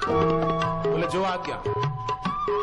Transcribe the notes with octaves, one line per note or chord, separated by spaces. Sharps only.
E3 E4 A#4